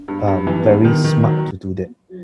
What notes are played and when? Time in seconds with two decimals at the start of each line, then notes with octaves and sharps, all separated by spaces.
0.08 G2
0.27 G2
0.47 E3
0.66 G2
0.85 D#3
1.04 D#3
1.24 F#3